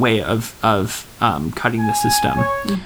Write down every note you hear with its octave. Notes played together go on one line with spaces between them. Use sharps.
G#5
C#5